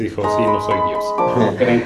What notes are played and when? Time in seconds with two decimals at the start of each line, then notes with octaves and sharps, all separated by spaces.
0.23 G#3 D#4 A#5
0.47 B5
0.71 B5
0.95 B5
1.18 F3 A#3 D4 D6